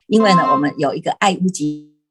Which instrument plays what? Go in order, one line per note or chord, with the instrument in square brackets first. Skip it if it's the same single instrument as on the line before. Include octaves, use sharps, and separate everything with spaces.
[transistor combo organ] C4